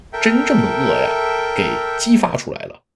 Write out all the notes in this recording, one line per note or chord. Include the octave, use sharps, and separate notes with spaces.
A4 A#4 E5 G5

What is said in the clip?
真正的恶呀，给激发出来了。